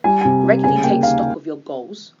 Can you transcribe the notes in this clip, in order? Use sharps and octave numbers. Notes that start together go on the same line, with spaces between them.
G3 G#5
C3 G#5
G3
C#3 G#5
A#3 G5
D#2 F5